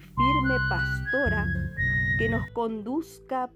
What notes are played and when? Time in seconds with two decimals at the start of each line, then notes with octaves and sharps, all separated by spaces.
0.17 C2 C6
0.44 F#6
1.06 G#6
1.25 C#2 F#2 F3
1.78 F#1 B1 A#6